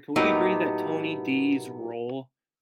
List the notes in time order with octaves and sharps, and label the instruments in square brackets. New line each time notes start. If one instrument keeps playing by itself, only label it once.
[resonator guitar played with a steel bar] A2 F#3 A#3 B3 D#4 G4